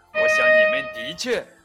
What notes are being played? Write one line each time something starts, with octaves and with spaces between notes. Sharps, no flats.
D#5